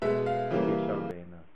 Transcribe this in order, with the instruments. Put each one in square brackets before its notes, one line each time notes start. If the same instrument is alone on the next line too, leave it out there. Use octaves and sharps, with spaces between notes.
[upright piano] B2 G#3 B3 E5
F5
C#3 E3 G3 A#3